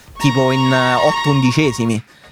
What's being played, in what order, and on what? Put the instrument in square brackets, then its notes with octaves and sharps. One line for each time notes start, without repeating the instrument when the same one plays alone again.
[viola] A#5 C#6